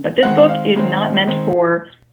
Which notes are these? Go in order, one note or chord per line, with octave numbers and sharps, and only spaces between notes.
D#3 G#3 C4 F#5
F5
D#3 G#3 C4
D#3 G#3 C4